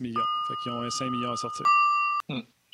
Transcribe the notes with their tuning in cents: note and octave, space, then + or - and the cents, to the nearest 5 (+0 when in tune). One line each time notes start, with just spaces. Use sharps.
D#6 -35
E6 -45
D6 +5